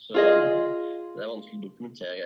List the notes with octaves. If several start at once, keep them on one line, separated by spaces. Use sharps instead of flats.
F4 G#4 D#5